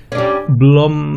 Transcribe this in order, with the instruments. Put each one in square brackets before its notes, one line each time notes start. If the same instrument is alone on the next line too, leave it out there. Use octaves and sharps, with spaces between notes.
[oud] C#4
D4
G3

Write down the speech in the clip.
belum